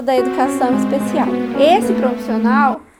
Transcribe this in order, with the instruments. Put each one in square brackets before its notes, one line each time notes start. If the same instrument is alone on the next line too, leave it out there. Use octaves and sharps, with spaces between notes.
[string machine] C4 [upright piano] F#4
[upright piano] C#4
G#3
[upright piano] G#3 [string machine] B3
[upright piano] F#4
[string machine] A#3
[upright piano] C#4
[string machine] A3 [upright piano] B3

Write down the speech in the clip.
da educação especial. Esse profissional